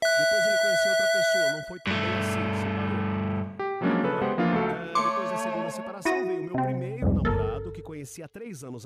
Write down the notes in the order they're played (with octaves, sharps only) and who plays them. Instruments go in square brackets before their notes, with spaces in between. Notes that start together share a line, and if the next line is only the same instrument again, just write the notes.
[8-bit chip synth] E5 F#6
[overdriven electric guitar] G2 A3
[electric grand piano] G4
F3 F#3 G#3 A#3 C#4 D4
C#3 A4 B4
G#3 B3 G4 C5 F#5
E3 F3 A#3 D4 F4
C#2 A3 F#4 A4 F5
[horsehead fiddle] A3 C#5 [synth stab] C6 D6 C#7
[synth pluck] E4 F#4 D#6 A#6
C3 C4
C2 F2 G#2
G1 A4 A#4